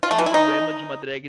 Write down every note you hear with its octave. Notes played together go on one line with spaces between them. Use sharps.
F4
A3
E3
E4
D#4